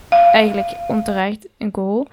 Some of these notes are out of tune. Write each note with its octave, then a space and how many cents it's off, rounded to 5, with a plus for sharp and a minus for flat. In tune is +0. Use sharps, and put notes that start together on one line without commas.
F5 -20